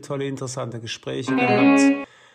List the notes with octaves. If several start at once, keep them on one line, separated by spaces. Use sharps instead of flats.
C3
B3
G#3
C#4